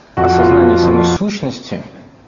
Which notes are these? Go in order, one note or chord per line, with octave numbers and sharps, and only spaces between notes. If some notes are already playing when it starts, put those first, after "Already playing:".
F2 F#4
B3 F4
F3
F2